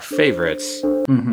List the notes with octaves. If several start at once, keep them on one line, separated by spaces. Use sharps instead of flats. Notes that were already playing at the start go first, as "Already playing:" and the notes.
D4 A4 C5
D4 A4 C5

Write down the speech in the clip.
favorites. Mm-hmm.